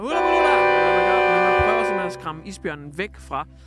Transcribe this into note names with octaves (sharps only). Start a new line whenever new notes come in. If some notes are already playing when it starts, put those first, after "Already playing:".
B3 F#4 G4 B4 C5 D5